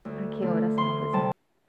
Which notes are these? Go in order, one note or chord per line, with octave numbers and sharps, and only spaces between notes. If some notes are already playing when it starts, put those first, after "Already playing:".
D2
D3 A3 F4
D2 C6
C3 G3 A5